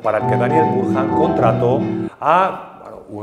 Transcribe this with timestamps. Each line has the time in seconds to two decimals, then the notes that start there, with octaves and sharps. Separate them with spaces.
0.19 B2 G3 F#5 A5
0.49 A2 E3 G3 F#5 A5
0.79 A2 F#3
1.08 E2 D#3 G3 F#5 A5
1.23 E5 G5
1.34 F#5
1.38 B2 F#3 E5 G5
1.67 A2 F#3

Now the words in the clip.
para el que Daniel Burhan contrató a,